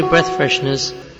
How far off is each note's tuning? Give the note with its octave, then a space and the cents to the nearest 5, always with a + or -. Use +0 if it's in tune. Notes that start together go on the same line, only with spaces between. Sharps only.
F#4 +5